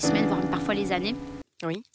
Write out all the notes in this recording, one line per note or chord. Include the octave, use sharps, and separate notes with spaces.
C#3 E3 B3 D4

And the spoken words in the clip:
semaines, voire parfois les années. Oui.